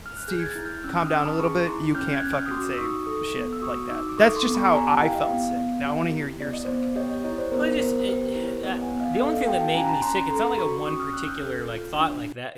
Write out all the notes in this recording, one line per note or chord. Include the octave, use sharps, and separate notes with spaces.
F6
F#6
G#4 F6 G6
G#6
G6 A6
E4
F6 G6
C#4 E6 F#6
D#6 F6
C#4 D#6 F6
A5 B5
G#4 B5 C#6
E4 C6 D6
C#4 F6 G6
F#6 G#6
C#4
F6 G6
D#6
F#4 C6 D6
E6
D#4 C#6 D#6
A4 C#6 D#6
B3
E6
F#4 C#6 D#6
D#4 D6 E6
D6
A4 C#6 D#6
C6 D6
B3
B5 C#6
B5
G4 G#5 A#5
E4 F5 G5
D#5 F5
B3
B3
G4
E4
B3 D5
D#5
B3 C5 D5
G4 C#5 D#5
C#5 D#5
E4 C#5 D#5
C5 D5
B3 A#4 C5
B3 A#4 C5
C5
G4 B4
A#4 C5
E4
B4 C#5
B3 C#5 D#5
F#5 G#5
B3
D#5 F5
A4 D5 E5
D#5 F5
F#4 F5 G5
G5 A5
C#4 G#5 A#5
A#5
A5 B5
C#4 A#5 C6
A#5 C6
A4 A#5 C6
F#4 B5 C#6
C#4 C#6 D#6
D#6 F6
C#4 E6 F#6
F6 G6
A4
F4
D4